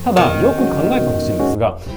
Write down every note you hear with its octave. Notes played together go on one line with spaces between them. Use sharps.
B2 D#3
G#3 C#4 F#4
B2
G#3 C#4 F#4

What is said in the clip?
ただよく考えてほしいんですが